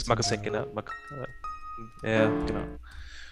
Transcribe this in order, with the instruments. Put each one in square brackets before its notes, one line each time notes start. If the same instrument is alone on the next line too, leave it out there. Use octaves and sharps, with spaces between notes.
[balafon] F5
G#4
[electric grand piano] E6 A#6
D#6
[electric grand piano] A2 D3 F3 [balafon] D4 A4 C#5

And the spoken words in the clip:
Das Magazin, genau. Mag äh, ja, genau.